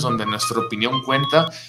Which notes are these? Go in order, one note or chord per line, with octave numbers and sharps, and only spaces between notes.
D#6
C#6
D#6
D#6
C6
C#6